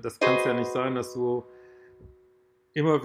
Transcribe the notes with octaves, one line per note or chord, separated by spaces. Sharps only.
F#4 G#4 B4 C5 D#5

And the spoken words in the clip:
das kann es ja nicht sein, dass du immer